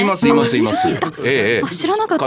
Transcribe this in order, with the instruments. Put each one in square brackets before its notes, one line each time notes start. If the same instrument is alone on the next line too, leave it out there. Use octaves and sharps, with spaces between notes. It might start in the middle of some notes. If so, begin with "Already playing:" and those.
[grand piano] A#3 A#4